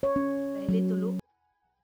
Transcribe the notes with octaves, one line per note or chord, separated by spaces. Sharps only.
C#5
C#4
F#3